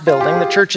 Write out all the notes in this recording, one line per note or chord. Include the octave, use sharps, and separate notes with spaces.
F4
G4
G#4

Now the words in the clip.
building, the church